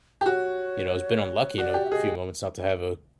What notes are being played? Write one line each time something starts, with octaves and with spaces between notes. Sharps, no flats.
G4
F#4 C#5
F#4 D5
G4
E5
G#4 D#5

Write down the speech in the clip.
you know, has been unlucky in a few moments not to have a